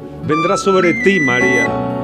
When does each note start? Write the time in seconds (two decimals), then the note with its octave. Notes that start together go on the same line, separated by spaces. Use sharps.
0.31 D6
0.48 E6
0.66 E6
0.83 C7
1.00 B6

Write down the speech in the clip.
vendrá sobre ti, María,